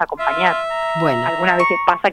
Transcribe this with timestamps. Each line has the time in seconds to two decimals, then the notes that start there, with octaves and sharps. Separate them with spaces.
0.19 F4 E5
0.71 A#5
1.59 C#6